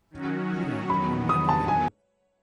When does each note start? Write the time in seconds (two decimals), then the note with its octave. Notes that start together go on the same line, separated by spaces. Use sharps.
0.11 D#3 F#3 C#4 F#4
0.89 E2 D#3 F#3 B3 B5
1.29 D#6
1.49 A5
1.68 G#5